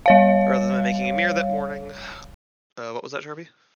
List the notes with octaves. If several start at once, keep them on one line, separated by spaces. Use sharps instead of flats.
G3 C#5 F5